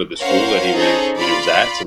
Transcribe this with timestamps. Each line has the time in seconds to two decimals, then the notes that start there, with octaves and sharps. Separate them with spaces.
0.22 C#4 A#4 C5 C#5 F5 F#5
0.74 C#4 D#4 G#4 A4 C5 C#5
1.17 F4 D5 B5